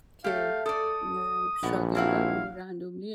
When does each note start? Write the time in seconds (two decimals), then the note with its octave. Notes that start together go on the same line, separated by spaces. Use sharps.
0.24 A3 G4 F5
0.66 A4 D5 D#6
1.63 A#1 B2 B3 F#5
1.95 C4 E4 F#4 F5